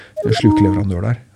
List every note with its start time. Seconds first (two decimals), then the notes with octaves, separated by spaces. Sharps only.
0.17 D#5
0.23 G#4
0.29 A4
0.36 F5
0.42 D#4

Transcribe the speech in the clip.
slukeleverandør slukleverandør der.